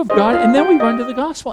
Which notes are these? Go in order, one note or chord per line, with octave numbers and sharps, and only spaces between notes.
D4 G#4 C5 D#5
F4 F5
G4 G5
D#5